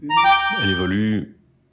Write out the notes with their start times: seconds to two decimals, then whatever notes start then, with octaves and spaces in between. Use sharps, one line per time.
0.10 A#5
0.17 D6
0.24 G5
0.31 G6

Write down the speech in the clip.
Mm -hmm. Elle évolue.